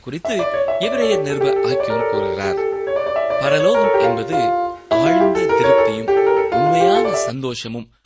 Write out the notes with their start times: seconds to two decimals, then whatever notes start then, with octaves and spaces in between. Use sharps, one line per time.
0.25 E5
0.39 D5
0.54 C#5
0.68 E5
0.83 D5
0.92 C#5
1.01 A4
1.12 G4
1.30 A4
1.41 G4
1.56 A4
1.71 C#5
1.80 D5
1.90 A#4
1.99 A4
2.14 G4
2.43 G4
2.57 A4
2.72 A4
2.87 C#5
2.96 D5
3.06 D5
3.16 E5
3.30 D5
3.46 C#5
3.60 C#5
3.75 A#4
3.84 A4
3.94 G4
4.03 F4
4.32 F4
4.91 E4
5.05 F4
5.20 G4
5.35 A4
5.49 A#4
5.64 C#5
5.78 A4
6.08 G4
6.17 A4
6.26 A#4
6.37 A4
6.52 F4
6.66 F4
6.80 G4
6.95 A4
7.05 D5
7.14 E5